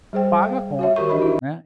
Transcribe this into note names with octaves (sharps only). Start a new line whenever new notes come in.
G3 G#4 C5 G5
F5
F#4 C#5 E5
D#3 F#4 G4 A#4 C#6
E3 D4 D#5 B5
D#4 E4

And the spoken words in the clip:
paga a conta. Né?